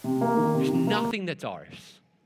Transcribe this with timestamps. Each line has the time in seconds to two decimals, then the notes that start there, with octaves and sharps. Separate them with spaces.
0.04 C3
0.21 A#3
0.37 D#3
0.54 C3
0.70 C3
0.87 A#3